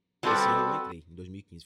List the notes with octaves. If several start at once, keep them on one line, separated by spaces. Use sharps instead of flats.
F#3 G3 C4 F#4 A4 B4